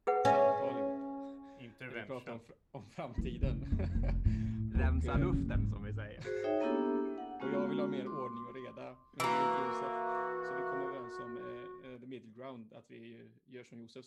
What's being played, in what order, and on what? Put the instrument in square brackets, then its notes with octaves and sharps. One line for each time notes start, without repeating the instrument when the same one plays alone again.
[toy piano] G#4 B4 F#5
[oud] C#4 [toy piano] B4 E5
[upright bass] E3
C#3
F2
F1
A2
D#2
C#3
F#1
G#2
[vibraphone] F#4 G#4 C5
D#4 G#4 C#5 E5 G5
A#3 B3 D4 E4 G4 A4
F#5
G#3 A#3 B3 C#4 F4 F#4
C6 D6
[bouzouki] E3 A#3 [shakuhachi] F#4